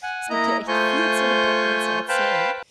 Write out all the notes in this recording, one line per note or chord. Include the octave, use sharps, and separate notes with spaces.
F#5 G#5
A#3 E4 D#5 A#5
A3 F4 C5 G#5 C#6 G6
B4 C5 F5 G5 A5 B5